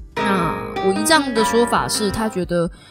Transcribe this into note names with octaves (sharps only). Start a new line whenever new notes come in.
A#2 G#3 C4 A#4
G4
D#4
C#4
G2 G3 A#3
C4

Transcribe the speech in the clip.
那我姨丈的说法是他觉得